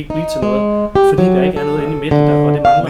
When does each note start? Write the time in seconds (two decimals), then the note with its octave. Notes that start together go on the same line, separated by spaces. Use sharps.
0.10 D#4
0.43 G#3
0.96 G4
1.18 F#3
1.56 A4
2.11 D3
2.65 F5